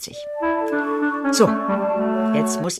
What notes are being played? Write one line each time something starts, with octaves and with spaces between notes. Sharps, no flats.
D5
A5
E4
A4
D4
C#6
D4 C#6
C#4 C#6
A3 D5
G3 A5
A3 F#4
C#5
F#4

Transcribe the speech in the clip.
sich. So, jetzt muss